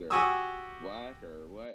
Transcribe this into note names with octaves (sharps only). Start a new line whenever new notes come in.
F#4 G4 G#5 C#6 D#6 E6